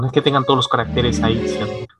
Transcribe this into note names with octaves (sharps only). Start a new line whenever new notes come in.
C#5
D#2 D#3 G3 A3 D4
F#4 G#4 C5 C#5 C6 C#6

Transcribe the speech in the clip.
No es que tengan todos los caracteres ahí, ¿cierto?